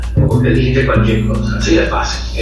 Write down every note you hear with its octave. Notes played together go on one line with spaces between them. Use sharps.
D#2 A#2 D3
A2 C3 B3
A#2 G#3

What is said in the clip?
o porque dijiste cualquier cosa. Así de fácil.